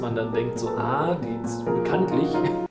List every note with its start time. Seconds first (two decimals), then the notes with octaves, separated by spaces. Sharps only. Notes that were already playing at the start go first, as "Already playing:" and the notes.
Already playing: B2 F#3 G4 A4
0.10 B2
0.32 F#3 G#4 A#4
0.55 A#2
0.66 A4 B4
0.78 A#2
1.00 F#3 A4 B4
1.22 A#2
1.44 A#2
1.67 F3 G#4 A#4
1.89 C#3 F#4 G#4
2.11 C#3 D#4 F4
2.34 F#3 D#4 F4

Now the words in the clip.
man dann denkt, so, ah, die bekanntlich